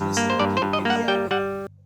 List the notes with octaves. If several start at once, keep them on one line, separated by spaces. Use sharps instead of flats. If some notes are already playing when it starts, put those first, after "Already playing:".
Already playing: G2
A#3
C5
G2 D5
C5
G2
D#5
A#3 F#5
G3 G5
G3 F#5